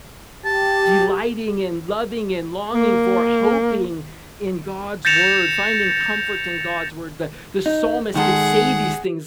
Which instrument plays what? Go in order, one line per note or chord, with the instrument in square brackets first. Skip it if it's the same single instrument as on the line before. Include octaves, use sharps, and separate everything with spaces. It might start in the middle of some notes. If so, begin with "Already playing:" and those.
[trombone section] G4 [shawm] A5
[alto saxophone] A#3
[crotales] G6 A6 A#6 C#7 E7 F7
[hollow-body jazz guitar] D#4
[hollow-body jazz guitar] D#3 G#3 A4 [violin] G#4 F#5